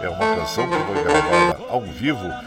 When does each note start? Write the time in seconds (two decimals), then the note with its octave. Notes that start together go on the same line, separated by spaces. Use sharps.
0.20 A3
0.57 F3
0.71 F3
0.76 D#3
0.95 D3
1.08 D3
1.14 D#3
1.32 F3